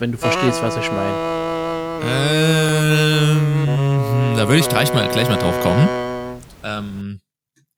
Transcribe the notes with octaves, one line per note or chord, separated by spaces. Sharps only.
E3
F#3
E3
D#3
B2
C#3
C#3
B2